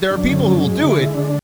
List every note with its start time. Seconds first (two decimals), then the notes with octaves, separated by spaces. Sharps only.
0.10 F#2 D4
0.28 D3 C#4
0.45 F#2 C#4
0.62 G#3
0.79 D3 E4
0.97 G#3
1.14 D3 D4